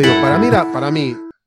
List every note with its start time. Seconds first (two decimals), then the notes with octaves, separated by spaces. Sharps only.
0.03 E4 A4 F#5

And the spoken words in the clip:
digo, para mí, era- para mí,